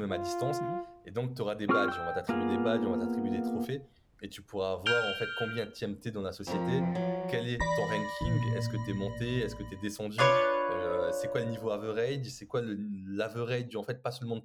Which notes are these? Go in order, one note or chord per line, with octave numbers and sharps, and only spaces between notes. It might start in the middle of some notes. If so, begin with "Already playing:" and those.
F4
C4 F4 G#4 C#6 F6
G5 E6
A#3 B3 F4 G#4
F6 G6 D7 F7 G7
F2 F3 A#4
F#3
E3 D5 B5 A#6
A1 A#2
D4 F4 B4 C#5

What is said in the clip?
même à distance. Mhm. Et donc, tu auras des badges. On va t'attribuer des badges, on va t'attribuer des trophées. Et tu pourras voir en fait combien tu t'es dans la société, quel est ton ranking, est-ce que tu es monté, est-ce que tu es descendu, euh, c'est quoi le niveau average, c'est quoi le- l'average en fait pas seulement de